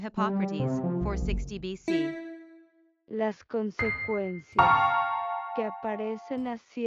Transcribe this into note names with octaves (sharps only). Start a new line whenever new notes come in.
G3
C3
F3
C2
F#1
E4
C7
F5 G5 A5 A#5 C#6 F6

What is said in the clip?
Hippocrates, 460 BC. Las consecuencias que aparecen así